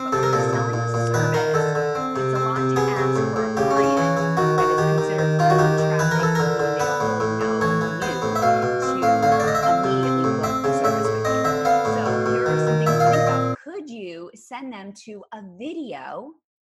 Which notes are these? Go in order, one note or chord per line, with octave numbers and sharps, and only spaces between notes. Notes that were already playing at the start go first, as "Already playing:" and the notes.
Already playing: C4
C3 A4
A#4
A#2 A4
A#2
A#2
A#2
D#3 B4
D#3 A#4
D3 A4
D3
C4
C3
C4
C3
B3 G#4
C3
A2
A2
C#3 G4
C#4
C#3
C#4
E3 C#4
E3
D#3 F#4
D#3 F#4
D#3 G4
D#3
D#3
D#3 F4
F#4
D#3 G4
D#3
E3 B4
A#4
E3 A4
D3 A#4
D3
B3 B4
A2
A2
A2
E3 C#5
E3
B3 C5
A2
E5
B2 F5
B2
C4
A2 F5
D3 F5
C#5
D5
D3 D#5
E5
C4 F5
C3
C4
A2
C4 E5
C#3
A2 E5
A2
C4 D#5
D3 E5
B3 F5
A2
B2
B2
D#3
D#3
A#2 E5
F5
A#2
D#5
C4